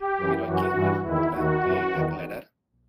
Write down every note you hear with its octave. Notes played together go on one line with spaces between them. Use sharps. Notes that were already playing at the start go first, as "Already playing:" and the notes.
Already playing: G4
F#2 E3
F#2 E3 F#4
G2 E3
E2 D#3 E4
D#2 D#3 F#4
F#2 E3
E2 D#3